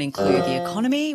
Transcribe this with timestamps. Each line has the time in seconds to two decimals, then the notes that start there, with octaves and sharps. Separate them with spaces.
0.18 G2
0.26 F#2
0.35 F3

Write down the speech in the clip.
include the economy,